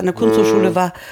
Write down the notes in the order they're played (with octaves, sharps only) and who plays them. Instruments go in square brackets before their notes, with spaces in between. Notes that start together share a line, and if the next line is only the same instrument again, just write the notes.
[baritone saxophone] A2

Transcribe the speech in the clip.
an der Kunsthochschule war,